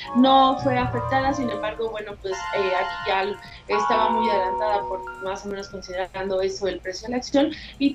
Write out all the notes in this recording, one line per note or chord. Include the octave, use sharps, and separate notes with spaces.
G#2 F#3 G#5 A#5 C#6
D5 F#5 D#6
B2 A#3 G4 C#5 G#5
E2 A#2 G4 A#4
C5 D5 B5 C6 D#6
E3 D#4 F5
F5 A5 A#5 C6 F#6
G#5 A5 B5 C#6 F6 F#6
B3 F#4 B4 A#5
F6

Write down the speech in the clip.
No fue afectada, sin embargo, bueno, pues eh, aquí ya estaba muy adelantada por más o menos considerando eso el precio de la acción y